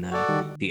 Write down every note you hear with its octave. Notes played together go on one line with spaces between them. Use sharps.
F#4 A4 D5 F#5
D#3 G3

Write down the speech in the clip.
the the